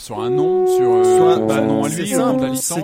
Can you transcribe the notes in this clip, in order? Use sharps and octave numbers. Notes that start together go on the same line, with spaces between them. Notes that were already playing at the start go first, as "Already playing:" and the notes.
F#4
A2
C4